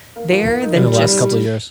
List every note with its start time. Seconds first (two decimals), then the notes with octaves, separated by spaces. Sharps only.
0.16 A#3
0.31 F3
0.47 A#3
0.61 D#4
0.77 G3
0.93 G3
1.08 G3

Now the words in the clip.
there than in the just, last couple of years.